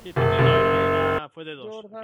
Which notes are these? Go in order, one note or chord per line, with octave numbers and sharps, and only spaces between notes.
F#1
F#1